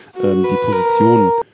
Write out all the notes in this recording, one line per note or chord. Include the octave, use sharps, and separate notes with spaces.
F#4
B4
A#4